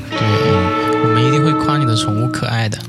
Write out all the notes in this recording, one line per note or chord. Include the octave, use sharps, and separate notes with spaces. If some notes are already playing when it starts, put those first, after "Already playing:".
D#4 A4 C#5 E6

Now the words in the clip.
对，嗯，我们一定会夸你的宠物可爱的。